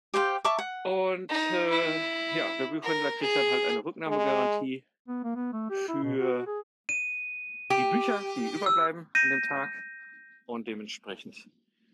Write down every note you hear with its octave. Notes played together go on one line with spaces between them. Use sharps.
G4 C5 F5 G5
E5 A5 C#6 D6
F#5
D#4
E4
A#4
G#4
G#3
B3
A#3
B3
A3
G4
E4
B2
F#4
G#4
D#7
G4
E6
G6 A#6 D#7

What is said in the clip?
Und äh, ja, der Buchhändler kriegt dann halt eine Rücknahmegarantie für die Bücher, die überbleiben an dem Tag. Und dementsprechend